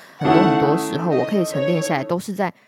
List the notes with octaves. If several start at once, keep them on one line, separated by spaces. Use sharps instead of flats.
D#3 A3 C#4 E4 F#5
D#5
C#5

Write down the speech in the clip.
很多很多时候我可以沉淀下来，都是在。